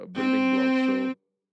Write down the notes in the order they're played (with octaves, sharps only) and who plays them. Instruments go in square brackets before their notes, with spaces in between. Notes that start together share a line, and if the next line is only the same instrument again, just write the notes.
[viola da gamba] C4